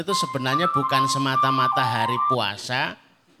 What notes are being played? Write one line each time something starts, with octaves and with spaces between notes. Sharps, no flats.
C6
D6
E6
D6
C6
C6
D6
C6
D6
G5
A5
A#5
C6
D6